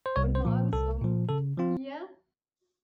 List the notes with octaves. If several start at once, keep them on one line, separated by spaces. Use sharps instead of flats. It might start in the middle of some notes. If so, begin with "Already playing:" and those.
C5
C2 C#5
C5
A#2 F3
C2 A4
A#2 F3
C#3 A4
F3 C4 F4